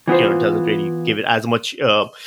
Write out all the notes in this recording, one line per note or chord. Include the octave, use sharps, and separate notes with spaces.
E3 B3 F4 C5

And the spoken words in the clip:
you know, doesn't really give it as much uh,